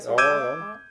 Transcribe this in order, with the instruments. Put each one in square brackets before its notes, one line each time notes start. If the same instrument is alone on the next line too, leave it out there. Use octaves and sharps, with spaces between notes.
[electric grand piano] D6 E6 G6 G#6 D#7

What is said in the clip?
Sverige. Ja, Ja, ja.